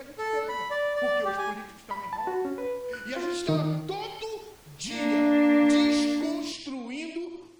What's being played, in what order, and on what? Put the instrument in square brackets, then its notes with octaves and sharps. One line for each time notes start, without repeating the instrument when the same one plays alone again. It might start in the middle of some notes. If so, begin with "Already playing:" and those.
[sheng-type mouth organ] A4
B5
D5
D5
G4
G#5
[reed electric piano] B5
A5
F#4
C#4
B4
F#6
F4
D#3
[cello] A#3 D4